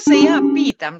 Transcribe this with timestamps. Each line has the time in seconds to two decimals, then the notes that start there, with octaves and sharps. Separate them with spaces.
0.07 D4
0.14 G4
0.21 C#4